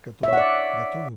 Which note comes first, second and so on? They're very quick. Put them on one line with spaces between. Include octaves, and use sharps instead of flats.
E5 C#5 F#5 D5